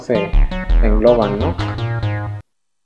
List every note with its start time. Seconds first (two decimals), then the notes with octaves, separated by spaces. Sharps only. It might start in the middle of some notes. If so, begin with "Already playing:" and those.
0.15 F3
0.33 D1
0.51 F#3
0.69 E1
1.07 D3
1.22 C3
1.40 F2
1.59 G#2
1.78 A#2
2.03 G#2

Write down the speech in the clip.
se, engloban, ¿no?